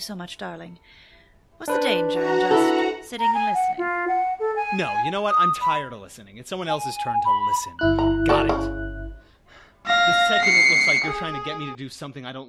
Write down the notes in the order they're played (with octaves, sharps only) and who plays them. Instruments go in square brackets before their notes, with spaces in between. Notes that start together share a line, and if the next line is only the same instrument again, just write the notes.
[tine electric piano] D4 B4 C5
[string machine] F#4 F#5 A#5
[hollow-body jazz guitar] E4 A4
[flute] A#5
G#5
F#5
F4
F#5
A4
G#5
D#6
B5
[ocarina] G#5
B5
[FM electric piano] G1 E4 F#6
[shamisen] A#5
F#4 A4 D5
C#3
[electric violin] F5 A#6
C7 C#7
G#4